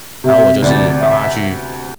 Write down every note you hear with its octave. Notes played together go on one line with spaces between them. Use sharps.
C3 E5
D2 D5
E5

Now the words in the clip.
然后我就是帮她去。